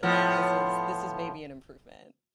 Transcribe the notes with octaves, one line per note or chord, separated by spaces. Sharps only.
A2 F3 B3